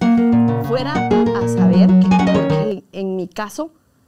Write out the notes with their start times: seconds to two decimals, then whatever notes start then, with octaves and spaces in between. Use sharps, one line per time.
0.01 A#3 F#5
0.17 A#3
0.32 A#2
0.48 C#3
0.64 C#3
0.79 C#3
0.94 A#2 F#5
1.10 A#3 G#4
1.26 A#2 A#4
1.41 A#2
1.57 F#3
1.73 F#3
1.89 F#3
2.04 F#3
2.11 G#5
2.19 C#4 F#5
2.27 D#5
2.34 D#3 C#5
2.50 D#3